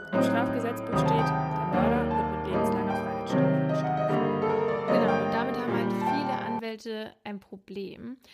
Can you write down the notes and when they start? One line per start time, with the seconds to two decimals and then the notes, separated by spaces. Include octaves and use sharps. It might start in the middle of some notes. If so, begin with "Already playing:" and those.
Already playing: F#6
0.13 A2 F#3 C4 D#4
0.92 D2 C3 D#3 F#3 C4 D#6
1.06 A5
1.19 G5
1.72 D#2 D#3 F#3 A#3 D4
2.11 A5
2.50 A2 G3 A#3 D#4
2.90 G5
3.30 C3 D#3 F#3 C4
3.69 D#5
3.84 F#5
3.97 D#5
4.09 G2 D3 G3 A#3
4.42 A4
4.49 A#4
4.68 D5
4.88 G2 D3 F#3 A#3 D#5
5.08 G5
5.68 A#2 G3 D4
6.01 A5
6.07 G5